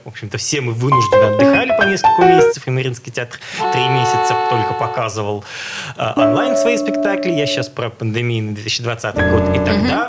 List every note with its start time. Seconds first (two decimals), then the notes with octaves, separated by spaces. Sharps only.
0.92 C6
1.12 C5
1.25 C5
1.39 C#4
1.53 D#7
1.69 E5
1.81 G6
2.04 A5
2.21 F#4
2.38 A#4
3.58 F#4 A4
6.17 D4 C#5 E5
9.16 F1 F#2 D4 G#6